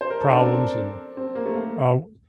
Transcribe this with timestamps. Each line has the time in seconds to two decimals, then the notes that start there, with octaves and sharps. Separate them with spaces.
0.01 C5
0.10 A#4
0.21 A4
0.30 D4
0.40 C4
1.17 C4
1.35 A#3
1.46 A3
1.55 A#3